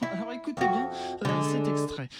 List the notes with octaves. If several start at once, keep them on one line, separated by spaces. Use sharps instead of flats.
E4
F2 F#4
D3 G#3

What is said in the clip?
Alors écoutez bien euh, cet extrait.